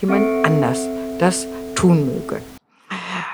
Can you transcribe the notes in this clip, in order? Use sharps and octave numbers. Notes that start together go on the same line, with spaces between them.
C4 A4 E5 F#5 C#7 D7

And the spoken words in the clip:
jemand anders das tun möge.